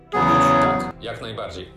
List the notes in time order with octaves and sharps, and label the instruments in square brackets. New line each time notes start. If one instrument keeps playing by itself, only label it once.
[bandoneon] E2 C#3 F#3 B3 G#4